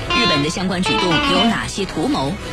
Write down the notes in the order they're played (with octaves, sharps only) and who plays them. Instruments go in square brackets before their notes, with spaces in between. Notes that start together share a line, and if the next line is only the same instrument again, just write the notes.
[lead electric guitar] F4
A4
E4
D4
C#4
A#3